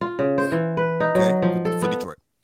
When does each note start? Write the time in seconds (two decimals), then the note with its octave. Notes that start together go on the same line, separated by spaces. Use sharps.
0.01 F4
0.19 C#3
0.38 C5
0.52 E3
0.77 B4
1.00 D#4
1.15 F#3
1.42 F3
1.65 A4
1.82 B3